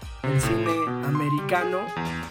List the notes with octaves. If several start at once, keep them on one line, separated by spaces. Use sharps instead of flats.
C3
A2
D6
B2
C6
G3
G#4
E2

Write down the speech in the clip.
el cine americano.